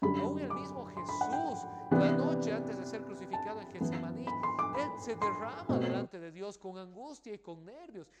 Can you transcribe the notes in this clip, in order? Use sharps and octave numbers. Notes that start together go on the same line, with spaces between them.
F#2 D3 G3 B5
D6
C6
B5
F#5
G5
C3 E3 B3 D4
A5
F#2 E3 B3
B5
C6
D6
B5
C6
B2 A3 C4